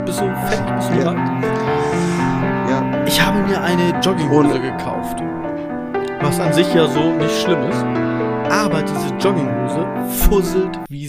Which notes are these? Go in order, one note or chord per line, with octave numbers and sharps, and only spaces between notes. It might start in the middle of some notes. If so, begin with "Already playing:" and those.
Already playing: B2 G3 D4
C2
G3
B2
F3
C3
A3
D2
F3
C3
G3
C3
D4
E2
G3
C3
B3
E3
F4
F2
B3
E3
D4
B3
G4
F3
D4
B3
E4
A3
B4
B2
E4
A3
D4
G3
F4
C3
D4
G3
B3
F3
E4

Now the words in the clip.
bist du fertig? Bist du Ja. bereit? Ja. Ich habe mir eine Jogginghose Ohne- gekauft. Was an sich ja so nicht schlimm ist. Aber diese Jogginghose fusselt wie